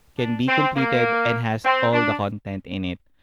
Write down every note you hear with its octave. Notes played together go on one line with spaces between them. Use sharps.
D4
C4
A#3
C4
D4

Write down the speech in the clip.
can be completed, and has all the content in it